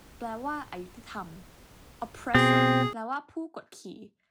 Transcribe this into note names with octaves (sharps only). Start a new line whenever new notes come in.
B2 C4 G#4